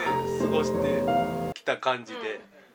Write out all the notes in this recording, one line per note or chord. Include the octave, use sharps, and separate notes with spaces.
F1 A#5
F1 C5
E2 C#5
E3 F5